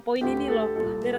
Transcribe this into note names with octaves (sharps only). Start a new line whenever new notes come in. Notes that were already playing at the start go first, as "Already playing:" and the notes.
D2 D3 G4
A4
C2 A#2 A4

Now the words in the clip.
poin ini loh. Dari